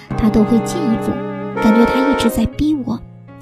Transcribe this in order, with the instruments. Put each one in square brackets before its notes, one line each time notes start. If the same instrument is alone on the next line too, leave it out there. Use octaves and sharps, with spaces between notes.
[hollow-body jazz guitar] C2 [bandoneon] D#3 [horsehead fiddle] D4 G#4
[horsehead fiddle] C4 C#4 [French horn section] D#4 F#4 C5 [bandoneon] A4 A#4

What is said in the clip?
他都会进一步，感觉他一直在逼我。